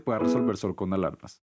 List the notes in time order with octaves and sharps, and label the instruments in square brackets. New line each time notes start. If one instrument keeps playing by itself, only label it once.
[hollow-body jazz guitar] B3 E4 G#4 B4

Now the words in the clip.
pueda resolver solo con alarmas.